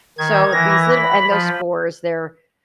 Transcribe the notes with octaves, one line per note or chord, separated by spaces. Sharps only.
D#3 G#6
E3 A#6
B5
F3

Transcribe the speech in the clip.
So these little endospores, they're